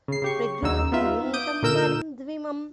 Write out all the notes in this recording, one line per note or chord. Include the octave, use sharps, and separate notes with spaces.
C#3 C7
C#3 G4 C#6
D#2 C#3 F#3 D#4 E6
B3 D#4 F4 E5
D6 D#6 G6 D7
A#2 D3 A#4 E6 G6 E7